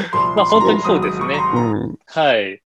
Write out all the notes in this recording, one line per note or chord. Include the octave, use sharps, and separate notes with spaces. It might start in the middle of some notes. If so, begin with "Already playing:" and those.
C2 A#2 F3 C6
C6
C6
A#5
G#1 G#2 F#3 D#6
D#6
C#6
A#5
C6
A#5